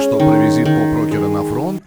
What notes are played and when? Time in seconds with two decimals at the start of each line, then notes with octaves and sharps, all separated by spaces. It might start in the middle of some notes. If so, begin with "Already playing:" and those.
Already playing: G#3 C#4
0.20 D#3
0.65 D#3
1.11 G#3